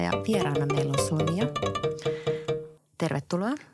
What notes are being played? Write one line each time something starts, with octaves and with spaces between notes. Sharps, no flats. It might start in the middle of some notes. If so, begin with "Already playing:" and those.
G2 D4
D#3
F#4
D#3
G4
D#3
C#5
G2 C5
G2
C#5
D3
D5
G2 C#5
D5
D#3
D#3
D#3
D#3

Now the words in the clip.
Ja vieraana meillä on Sonja. Tervetuloa.